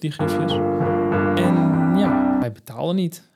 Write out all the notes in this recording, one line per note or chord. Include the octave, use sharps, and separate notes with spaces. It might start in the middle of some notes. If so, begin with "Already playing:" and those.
G1 G2 F3 A#3
G1 G2 F3 A#3
G1 G2 F3 A#3
G1 G2 F3 A#3
C2 C3 G3 D4
C2 C3 G3 D4
C2 C3 G3 D4